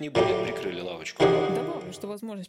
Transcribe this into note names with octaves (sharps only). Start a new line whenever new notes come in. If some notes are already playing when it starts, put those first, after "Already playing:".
A#2 F#3 G3 A3 G4
C3 D#3 F3 D4 F#4 G#4